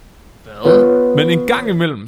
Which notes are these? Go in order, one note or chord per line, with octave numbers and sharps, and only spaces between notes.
B3 F4 B4 C#5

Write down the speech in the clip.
Hvad? Men en gang imellem,